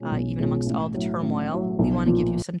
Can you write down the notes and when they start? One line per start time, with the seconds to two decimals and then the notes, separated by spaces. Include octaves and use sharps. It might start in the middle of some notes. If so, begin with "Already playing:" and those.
Already playing: B2 G#3 C#4 F4
0.11 B1
0.39 B2 G#3 C#4 F4
0.66 A1
0.95 A2 F#3
1.22 A1
1.51 A2 F#3
1.79 B1
2.06 A#2 F3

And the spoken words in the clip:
uh, even amongst all the turmoil, we want to give you some